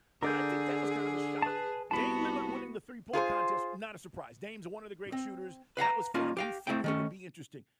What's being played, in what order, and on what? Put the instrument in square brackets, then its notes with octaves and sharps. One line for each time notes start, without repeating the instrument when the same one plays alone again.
[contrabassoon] D3 [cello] G#4 [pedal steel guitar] A#4 D5 G6
[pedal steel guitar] B4 A5
[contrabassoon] C2 [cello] B3 F#4 [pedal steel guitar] A5 B5
[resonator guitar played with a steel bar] F4 G#4 A#4 C5
[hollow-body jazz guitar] C4
B4 F5 F#5 A#5
A#3 C#4 D#4 F4
G4 F5 G5
A3 C4 E4 F5 G5
D#3 A3 C#4